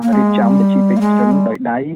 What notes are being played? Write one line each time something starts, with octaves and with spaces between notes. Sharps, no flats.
A#3
G#3
G3
A#3
G#3
G3